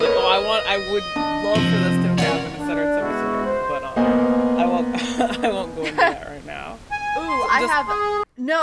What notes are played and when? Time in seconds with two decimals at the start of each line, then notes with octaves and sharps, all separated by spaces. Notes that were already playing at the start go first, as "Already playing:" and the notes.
0.01 A#4 B4 C#5 D#5
1.16 D4
1.55 C3 F3 C4
2.18 C#4 F4 A#4 C#5 D5 F#5
2.59 D4
3.01 G#3 B3 E4 F#4
3.45 C5
3.96 A#3 B3 C5 D#5 F#5 G#5
6.91 G#5
7.28 C6
7.88 G#4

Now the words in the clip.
like, oh, I want, I would love for this to have happened, et cetera, et cetera, et cetera. But um, I won't, I won't go into that right now. Ooh, So I just- have no.